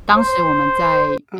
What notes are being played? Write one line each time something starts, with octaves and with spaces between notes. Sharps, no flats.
C5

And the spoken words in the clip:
当时我们在呃。